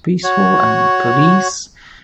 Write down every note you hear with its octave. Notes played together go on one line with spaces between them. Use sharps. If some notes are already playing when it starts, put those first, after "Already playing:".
F#4 C#5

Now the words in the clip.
peaceful and the police